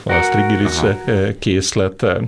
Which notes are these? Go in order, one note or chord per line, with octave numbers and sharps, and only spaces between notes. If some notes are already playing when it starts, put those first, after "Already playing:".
F#4 A#4 F#5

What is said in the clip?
a strigilis Aha. készlet,